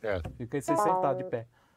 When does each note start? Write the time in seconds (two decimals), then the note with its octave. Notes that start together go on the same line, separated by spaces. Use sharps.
0.68 E4
0.78 G#3
0.88 F#3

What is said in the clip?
É. Fica aí sem sentar de pé.